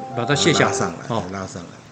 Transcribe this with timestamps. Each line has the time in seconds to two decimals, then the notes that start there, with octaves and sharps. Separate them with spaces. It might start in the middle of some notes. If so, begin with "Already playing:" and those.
Already playing: C4 C5
0.11 F5
0.34 G4
0.57 D#5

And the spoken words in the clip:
把它卸下上来，哦拉上来。